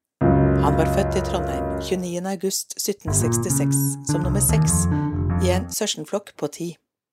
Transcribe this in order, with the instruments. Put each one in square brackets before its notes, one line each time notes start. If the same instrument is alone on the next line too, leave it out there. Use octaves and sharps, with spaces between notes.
[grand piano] C#2 F#2
[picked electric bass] G1
A#2
C#3
D3
C2
D#2
F2
D3
F1
F2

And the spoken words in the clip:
Han var født i Trondheim 29. august 1766 som nummer seks i en søskenflokk på ti.